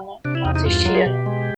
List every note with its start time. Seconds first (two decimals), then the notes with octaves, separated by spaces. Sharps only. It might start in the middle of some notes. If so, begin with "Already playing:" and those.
0.25 C3 D4
0.35 E4
0.45 E2 D#4
0.55 D#4
0.66 G2 F4
0.85 F#3
0.95 G#4
1.06 B2 G4
1.26 G#3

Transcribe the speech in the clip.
não, não assistia, não.